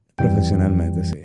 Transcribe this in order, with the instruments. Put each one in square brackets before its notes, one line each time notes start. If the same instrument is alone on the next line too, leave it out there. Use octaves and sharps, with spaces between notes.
[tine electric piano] F2 E3 G3 G5